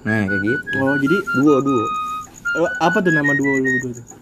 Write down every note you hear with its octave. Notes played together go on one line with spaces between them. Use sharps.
G#6
F#6
F#6
G#6
F#6
F6
F6
D#6
D#6
F6
F#6
F#6
G#6
A#6
B6
A#6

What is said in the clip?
nah kayak gitu Oh, jadi duo duo apa tuh nama duo lu dua tuh?